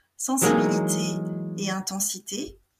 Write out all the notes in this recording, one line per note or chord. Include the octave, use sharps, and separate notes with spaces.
E3 F#3 G#3 A#3 D#4 G#4